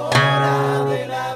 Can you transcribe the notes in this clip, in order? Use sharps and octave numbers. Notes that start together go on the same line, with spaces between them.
C#3 G#5